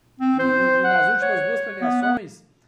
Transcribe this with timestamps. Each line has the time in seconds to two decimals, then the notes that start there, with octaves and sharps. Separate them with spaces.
0.20 C4
0.39 C5
0.84 F#5
1.22 C#5
1.81 B3
2.02 F#5